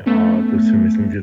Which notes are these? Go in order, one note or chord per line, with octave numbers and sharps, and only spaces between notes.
A3 B3 C#4